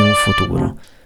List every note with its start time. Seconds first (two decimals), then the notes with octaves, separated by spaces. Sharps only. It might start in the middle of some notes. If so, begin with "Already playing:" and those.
Already playing: D5
0.42 D2 C3 F3